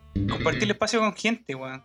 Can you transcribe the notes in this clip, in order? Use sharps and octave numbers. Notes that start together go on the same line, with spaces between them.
G2
G#2
A2
B2